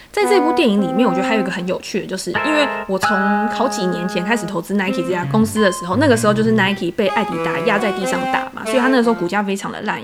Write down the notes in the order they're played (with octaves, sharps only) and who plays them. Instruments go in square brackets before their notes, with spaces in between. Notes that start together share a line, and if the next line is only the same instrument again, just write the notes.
[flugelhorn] B3
C4
[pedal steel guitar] G#3 A4 A#4 C5 E5
G#3 G#5 E6 F#6
[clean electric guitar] C4
G3
C#3
G2
C6
G#2
A#2
C2
B1
G4
[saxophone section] G#4
E3
F#4
C4
A3
F3